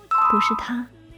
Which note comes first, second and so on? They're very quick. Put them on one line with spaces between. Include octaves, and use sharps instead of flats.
E6 C6 A5 D#6 B5